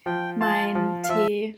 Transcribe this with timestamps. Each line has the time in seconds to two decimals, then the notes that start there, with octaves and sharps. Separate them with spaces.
0.06 F3 G5
0.41 F4 A5
0.75 F3
1.04 F5
1.09 F3 E5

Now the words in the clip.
mein Tee